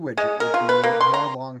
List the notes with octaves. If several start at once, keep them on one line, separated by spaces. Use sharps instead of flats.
G#3
A#4
F4
B4
A#3
C6
A#5